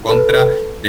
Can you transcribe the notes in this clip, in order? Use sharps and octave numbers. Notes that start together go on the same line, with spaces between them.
A4 B4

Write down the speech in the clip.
contra de